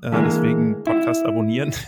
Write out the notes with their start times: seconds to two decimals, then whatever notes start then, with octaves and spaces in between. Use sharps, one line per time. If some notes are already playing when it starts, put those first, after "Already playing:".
0.12 D3 E3 G#3 A#3
0.87 E4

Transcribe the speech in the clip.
Äh, deswegen Podcast abonnieren.